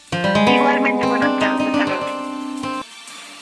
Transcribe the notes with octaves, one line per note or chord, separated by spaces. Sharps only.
F3
G3
G#3
B3
C4
D4
D#4
D#4
D4
C4
D4
C4